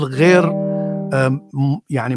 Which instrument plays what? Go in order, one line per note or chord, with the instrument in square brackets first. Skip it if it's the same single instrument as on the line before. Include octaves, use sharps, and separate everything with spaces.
[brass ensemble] D#3 G3